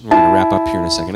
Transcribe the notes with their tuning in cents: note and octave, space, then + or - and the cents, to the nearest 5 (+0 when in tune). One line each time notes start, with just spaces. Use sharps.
E4 +0 A5 -30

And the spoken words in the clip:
we're going to wrap up here in a second.